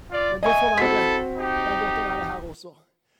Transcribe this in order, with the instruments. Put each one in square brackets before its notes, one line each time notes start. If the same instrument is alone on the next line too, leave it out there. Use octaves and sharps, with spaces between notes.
[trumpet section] F4 D5
[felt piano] D#5 E5 C#6 [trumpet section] G#5
[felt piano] C4 F#4 B6 [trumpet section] E4 A4
[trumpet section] D#4 G4